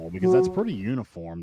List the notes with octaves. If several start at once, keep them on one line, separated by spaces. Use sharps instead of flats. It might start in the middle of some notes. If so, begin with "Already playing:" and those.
F#3